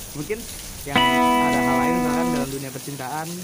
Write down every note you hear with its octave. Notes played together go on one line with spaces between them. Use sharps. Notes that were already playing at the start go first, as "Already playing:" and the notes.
B3 E4 B5